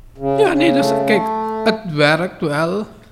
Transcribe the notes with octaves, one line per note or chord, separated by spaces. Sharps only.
C#3
C#3
A3
A3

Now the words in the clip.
Ja, nee, dus kijk, het werkt wel.